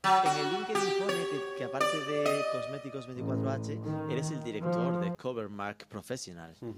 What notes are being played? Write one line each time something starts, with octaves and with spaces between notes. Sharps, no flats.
F#3
F#4
G4
C#5
D5
D#5
A1
D#3
F3